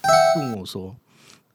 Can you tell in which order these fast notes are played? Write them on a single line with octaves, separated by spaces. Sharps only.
G5 E5 F#5